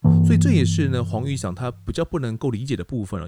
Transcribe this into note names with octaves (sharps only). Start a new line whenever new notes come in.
G2 E3 A#3